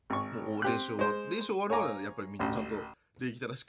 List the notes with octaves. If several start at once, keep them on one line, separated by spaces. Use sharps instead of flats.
G#1 C#6
C4 G4 F#6
G#3 C5
C#5 F5 G#5 A#5 D6
A1 D2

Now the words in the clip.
う、もう練習終わ練習終わるまではやっぱりみんなちゃんと礼儀正しく。